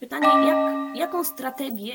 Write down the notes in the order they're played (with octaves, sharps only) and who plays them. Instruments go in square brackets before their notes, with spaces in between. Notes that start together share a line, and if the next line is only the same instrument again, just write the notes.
[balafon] C#4 D#5 G5 D6